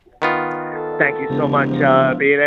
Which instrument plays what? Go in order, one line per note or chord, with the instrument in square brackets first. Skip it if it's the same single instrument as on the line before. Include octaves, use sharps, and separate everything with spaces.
[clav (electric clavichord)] D#3 B3 F4
[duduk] A4
[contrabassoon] E1 [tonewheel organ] C#3 G4
[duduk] F3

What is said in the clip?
Thank you so much, uh, Peter.